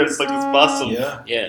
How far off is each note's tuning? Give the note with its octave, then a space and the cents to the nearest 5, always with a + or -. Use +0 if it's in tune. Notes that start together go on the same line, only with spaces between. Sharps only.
C#4 -5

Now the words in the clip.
It's like this massive yeah, Yeah.